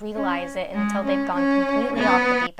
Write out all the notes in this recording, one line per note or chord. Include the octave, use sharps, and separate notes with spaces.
C#4
G#3
C#4
C#4
B3